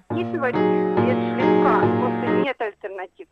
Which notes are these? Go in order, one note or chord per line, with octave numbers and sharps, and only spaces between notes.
A#2
F#3 D#4 G#4
A#2
F#3 D#4 G#4
A#2
F#3 D#4 G#4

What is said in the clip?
воспитывать без шлепка, ну, просто нет альтернатив.